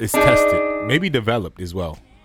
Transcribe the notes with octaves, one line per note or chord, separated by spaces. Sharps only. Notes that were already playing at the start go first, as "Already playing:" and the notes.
D4 D#4 G#4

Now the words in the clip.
is tested, maybe developed as well,